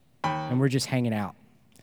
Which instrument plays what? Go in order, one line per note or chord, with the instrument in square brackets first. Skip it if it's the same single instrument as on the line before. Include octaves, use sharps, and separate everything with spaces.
[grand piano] D#2 G5 B5